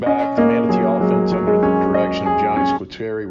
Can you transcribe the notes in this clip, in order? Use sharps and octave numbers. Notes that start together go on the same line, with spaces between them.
C#4 D#5
A#3 D#5
F#3 G#4
F#3 G#3
F#3
G#3
C#4
D#5
G#4
C#4